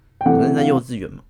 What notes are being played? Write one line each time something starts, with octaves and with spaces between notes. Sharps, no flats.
G5
C3 E3 A3 F#5
F5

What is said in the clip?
反正在幼稚园嘛。